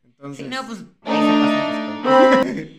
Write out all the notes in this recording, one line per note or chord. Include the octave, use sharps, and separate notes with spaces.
A3 D4 D#4
C4 B5